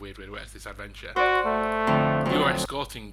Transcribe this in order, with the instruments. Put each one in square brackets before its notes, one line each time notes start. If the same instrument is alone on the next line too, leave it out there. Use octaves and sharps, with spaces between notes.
[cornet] F#4 [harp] C5 D5
[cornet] A3
[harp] F2 A2 D3
F2 F#3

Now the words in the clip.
Weird Weird West, this adventure, you're escorting